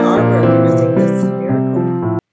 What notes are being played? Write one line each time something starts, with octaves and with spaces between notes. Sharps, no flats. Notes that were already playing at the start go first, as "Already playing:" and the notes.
Already playing: F3 A#3 D4
A#2
E3 C4
C3
G3
G3
C3
F3
A2